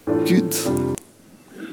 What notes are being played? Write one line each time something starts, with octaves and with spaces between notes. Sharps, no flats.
A2 E3 A3 D4 F4
F2 C3 G3 D4 F4